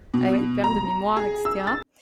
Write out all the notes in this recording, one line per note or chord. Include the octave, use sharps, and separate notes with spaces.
B2
A#5
G#4
E6
A6